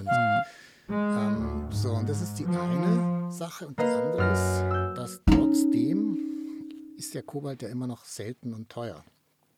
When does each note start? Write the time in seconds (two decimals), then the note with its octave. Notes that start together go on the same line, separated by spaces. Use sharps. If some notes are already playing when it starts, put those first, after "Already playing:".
0.07 F5
0.89 G#3
1.38 D2
1.69 G#2
2.44 F3
3.78 A#3 B4 D#5 F5
4.18 F#2 F6 A#6
4.71 E6 G6
5.27 C#4 D#4